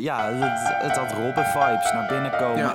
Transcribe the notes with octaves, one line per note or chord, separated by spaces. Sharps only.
E5 F#5
F5 G5
F5 G5
E5 F#5
F5 G5
F5 G5
E5 F#5
D5 E5
D#5 F5